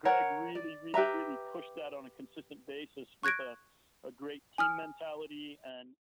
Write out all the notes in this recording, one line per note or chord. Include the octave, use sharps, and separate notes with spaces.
A#4 C#5 F#5 A#5
D5
G4 B4 E5 A#5
C#6 F#6 G#6 A#6 D7
G#5 D#6 F6